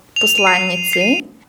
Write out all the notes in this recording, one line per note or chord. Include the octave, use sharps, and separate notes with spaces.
F7
D#7
C7
C7
D#7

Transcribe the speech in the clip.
посланници.